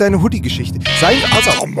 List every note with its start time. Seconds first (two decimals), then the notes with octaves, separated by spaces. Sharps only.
0.09 E2 G2 C3
0.50 F2 G#2 C#3
0.86 F#1 C#5 D#5
1.07 A1 D#2 A4 A#4
1.25 B3